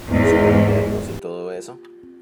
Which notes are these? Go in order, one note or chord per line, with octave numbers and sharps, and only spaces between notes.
E2 G#2